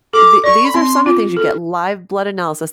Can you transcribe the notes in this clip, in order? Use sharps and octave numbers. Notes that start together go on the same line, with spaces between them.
A4 D6
D5 C#6
B5
C4 C6
F4
A4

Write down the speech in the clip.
the, these are some of the things you get live blood analysis.